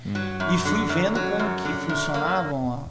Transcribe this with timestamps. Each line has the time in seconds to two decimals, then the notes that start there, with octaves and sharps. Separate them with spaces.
0.15 F#3
0.40 F#2
0.65 D3
0.89 F#2
1.15 F#3
1.39 F#2
1.65 D3
1.89 F#2
2.14 A#3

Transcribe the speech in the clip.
Hum. E fui vendo como que funcionavam